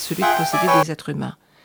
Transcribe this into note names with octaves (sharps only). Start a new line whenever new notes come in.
F4 G#4 E5 F#5 G5
G5
D5 E5 G#5 D6
B4 C#5 G5 G#5 C#6 E6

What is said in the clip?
celui de posséder des êtres humains.